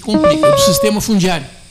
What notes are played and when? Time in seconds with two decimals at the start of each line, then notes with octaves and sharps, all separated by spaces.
0.14 D#4
0.24 D5
0.34 D#4
0.43 D5
0.53 C#5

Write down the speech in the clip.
complica. Do sistema fundiário,